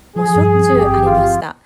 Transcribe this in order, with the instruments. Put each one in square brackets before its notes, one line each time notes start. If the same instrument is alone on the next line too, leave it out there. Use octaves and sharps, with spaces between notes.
[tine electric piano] F3 [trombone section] G#4
[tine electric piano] G2
C4
[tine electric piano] G#1 [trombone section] G4
[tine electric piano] F3
[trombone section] F4
[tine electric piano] G2